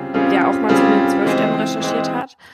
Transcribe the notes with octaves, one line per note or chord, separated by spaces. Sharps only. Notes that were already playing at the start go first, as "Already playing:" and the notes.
Already playing: C#3 G3 C4 F4 G#4
C#3 G3 C4 F4 G#4
C#3 G3 C4 F4 G#4
E3 G#3 C4
E3 G#3 C4